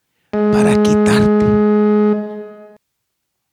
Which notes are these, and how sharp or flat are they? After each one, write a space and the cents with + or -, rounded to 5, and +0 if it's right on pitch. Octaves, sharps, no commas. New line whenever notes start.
G#3 +20